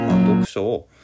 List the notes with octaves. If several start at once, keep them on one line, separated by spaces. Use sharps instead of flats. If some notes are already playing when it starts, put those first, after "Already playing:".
Already playing: A#2 C#4
F#3